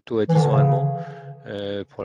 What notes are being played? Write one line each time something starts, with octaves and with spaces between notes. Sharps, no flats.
E3
D3
C#3